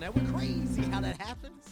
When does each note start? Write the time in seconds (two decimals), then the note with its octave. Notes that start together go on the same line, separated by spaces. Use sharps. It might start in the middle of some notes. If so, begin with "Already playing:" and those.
0.16 B1 B2 C4
0.78 B1 B2 C4